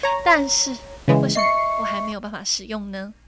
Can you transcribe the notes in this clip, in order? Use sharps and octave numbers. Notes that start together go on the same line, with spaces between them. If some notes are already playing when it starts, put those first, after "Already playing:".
C#5 A#5
C#3 E3 G#3
D#5 E5 C#6 C7 C#7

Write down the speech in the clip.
但是为什么我还没有办法使用呢？